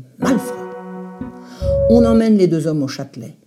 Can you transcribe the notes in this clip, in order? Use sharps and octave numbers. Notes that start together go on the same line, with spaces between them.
F#3 B4
B3
C#2 G2 A#2 C#5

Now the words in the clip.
malfrat On emmène les deux hommes au Châtelet.